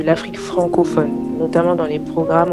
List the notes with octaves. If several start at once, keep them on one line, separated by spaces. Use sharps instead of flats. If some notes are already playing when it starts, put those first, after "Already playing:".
Already playing: G3
A#3 G#4
D#3 G4
D#3 F4
D#3 D#4
G3 A#3
C4
A#3
C4
D#3
D#3 C4
D#3 C#4
A#3 D#4
D#3 C#5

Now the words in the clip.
l'Afrique francophone, notamment dans les programmes.